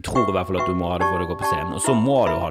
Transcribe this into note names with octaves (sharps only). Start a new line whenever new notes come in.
F#4 B4 E5 G5 C#6
F#4 B4 E5 G5 C#6
C#4 G4 D5 A5 C#6
C#4 G4 D5 A5 C#6
E4 B4 E5 B5
E4 B4 E5 B5